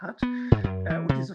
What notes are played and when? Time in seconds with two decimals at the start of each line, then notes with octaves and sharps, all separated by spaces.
0.23 B3
0.52 G#2
0.64 F#2
0.90 E3
1.09 C3